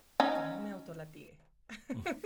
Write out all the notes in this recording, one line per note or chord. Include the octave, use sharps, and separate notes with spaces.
C#4 D#4